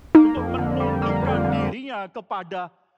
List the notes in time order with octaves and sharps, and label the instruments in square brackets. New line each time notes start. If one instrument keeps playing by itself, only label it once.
[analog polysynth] A#3 [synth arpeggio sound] D#4
[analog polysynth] F2
D3
G3
A#3
F2
D3